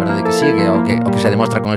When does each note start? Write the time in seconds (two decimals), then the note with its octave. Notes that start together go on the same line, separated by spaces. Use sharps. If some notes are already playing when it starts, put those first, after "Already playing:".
Already playing: F3 E4
0.09 A#3
0.25 A4
0.42 E4
0.58 F3
0.75 A#3
0.91 A#2
1.08 G3
1.24 A#2
1.40 A#3